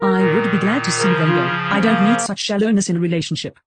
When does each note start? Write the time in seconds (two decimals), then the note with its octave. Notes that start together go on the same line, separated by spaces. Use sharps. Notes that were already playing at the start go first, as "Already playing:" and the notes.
Already playing: A#4
0.18 A#2 D#3
0.98 C#3 F3 A#4
1.25 F4
1.72 C#4
1.78 C#3 F3 A#3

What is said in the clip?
I would be glad to see them go. I don't need such shallowness in a relationship.